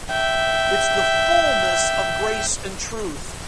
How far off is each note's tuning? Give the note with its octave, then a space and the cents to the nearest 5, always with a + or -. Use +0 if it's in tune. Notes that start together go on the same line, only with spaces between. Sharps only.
E5 +0 G5 -10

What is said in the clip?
It's the fullness of grace and truth.